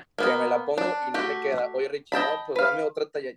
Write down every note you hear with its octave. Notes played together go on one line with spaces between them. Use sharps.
A#3 B3
D4
A3 F#4 G4
D#5 G5 A5 B5
B4 F5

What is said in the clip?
que me la pongo y no me queda. Oye, Richie, no, pues dame otra talla.